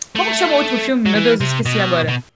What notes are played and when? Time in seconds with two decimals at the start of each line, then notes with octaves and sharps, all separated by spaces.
0.15 A3
1.06 F#3
1.15 E3
1.41 C3
1.66 B2
2.09 B2